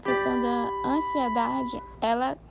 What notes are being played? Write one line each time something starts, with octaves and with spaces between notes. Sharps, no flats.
G4 D5 B5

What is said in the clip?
questão da ansiedade, ela